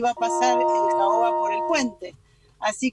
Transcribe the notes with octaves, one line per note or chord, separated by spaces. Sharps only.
F4 D#5 A#5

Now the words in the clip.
va a pasar el Caoba por el puente. Así